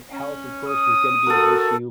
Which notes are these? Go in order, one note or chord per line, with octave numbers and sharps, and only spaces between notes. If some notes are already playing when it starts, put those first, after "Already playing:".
C#4
D#6
F#4 A4 A#4